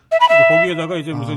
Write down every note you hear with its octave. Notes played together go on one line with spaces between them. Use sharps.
E5
B5
E5